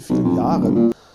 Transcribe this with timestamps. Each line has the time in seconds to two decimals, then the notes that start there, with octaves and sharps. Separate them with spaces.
0.09 B1
0.24 F2
0.41 D1
0.62 G1
0.75 A#2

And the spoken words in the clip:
vielen Jahren.